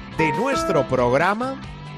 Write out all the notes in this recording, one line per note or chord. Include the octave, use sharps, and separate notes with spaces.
A#4
E4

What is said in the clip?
de nuestro programa